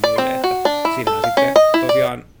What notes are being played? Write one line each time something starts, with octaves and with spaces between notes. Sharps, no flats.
D5
C4
F#4
D4
E4
A4
F5
C#4
D#5
E4
D5